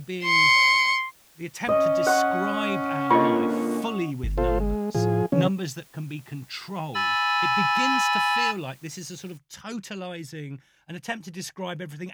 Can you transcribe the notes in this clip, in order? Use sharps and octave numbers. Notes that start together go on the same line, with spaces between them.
C6 C#7
C#4 D#5
F#5 C#6
A#2 D3 A#3 F4 D#5 C#6
G1
F4 A4 C5
G#3
A2 F3 G#4
C#3 E3 C#4
G#5 B5 E6 A6